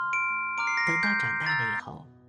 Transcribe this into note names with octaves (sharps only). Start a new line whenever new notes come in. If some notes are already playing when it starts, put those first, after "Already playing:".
Already playing: C6 F6
D7
A#5 D6 F6 D7
C7
A#6
C7
G6
A#5 E6 G6 A6